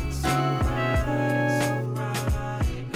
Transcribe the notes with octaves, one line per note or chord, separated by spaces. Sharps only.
C4 E4 F#4
C5 E5
D4 C#5 G#5